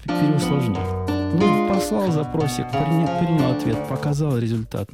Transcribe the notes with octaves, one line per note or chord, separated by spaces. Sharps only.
F3 D4
B3
F#2
D4
G#3 F4
D4
B2
B2
C#3
F3
D2 D4
D2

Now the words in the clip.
переусложнили. Ну, послал запросик, приня, принял ответ, показал результат.